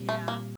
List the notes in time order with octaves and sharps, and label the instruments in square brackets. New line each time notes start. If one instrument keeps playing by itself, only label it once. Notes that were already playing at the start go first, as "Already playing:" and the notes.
Already playing: [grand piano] A#2 G3 C4
[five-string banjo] A3
A#3